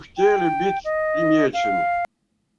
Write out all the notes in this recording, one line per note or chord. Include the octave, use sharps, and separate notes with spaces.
G5
D#5
F5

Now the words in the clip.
htjeli biti primijećeni.